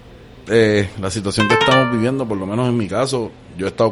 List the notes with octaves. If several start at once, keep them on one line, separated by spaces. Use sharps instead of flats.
C5
A4
A#4
D5